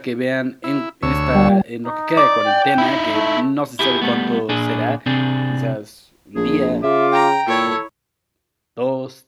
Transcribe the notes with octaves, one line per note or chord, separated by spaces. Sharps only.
E4
D2 C#5 E6
G3
D#4
D5 D6
G5
D#4 E4
A3
E4 G4 G#4
G3 A3 B3
A#2 D4 G#4
C3 C4 D4 G#4
A#1 G#4
C#3 F4 E5 D6
G5 A#5
A#2 E4 A4 C#5